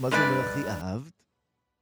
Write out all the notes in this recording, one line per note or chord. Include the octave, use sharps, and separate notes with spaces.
G2 G#3 B4 D5